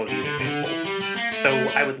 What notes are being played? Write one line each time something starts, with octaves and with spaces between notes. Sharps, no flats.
C3
D3
C3
D3
E3
G3
G3
A#3
A3
A3
A3